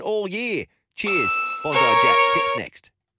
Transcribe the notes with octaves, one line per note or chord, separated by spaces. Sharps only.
E6
A#4 C#5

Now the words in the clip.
all year. Cheers. Bondi Jack. Tips next.